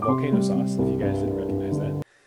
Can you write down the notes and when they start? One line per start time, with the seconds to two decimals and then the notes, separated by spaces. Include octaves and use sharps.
0.02 D6
0.08 C3 C6
0.32 G3
0.55 C3
0.78 C2
1.02 G2
1.25 G2
1.49 G2
1.72 D3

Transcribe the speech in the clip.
volcano sauce. If you guys didn't recognize that,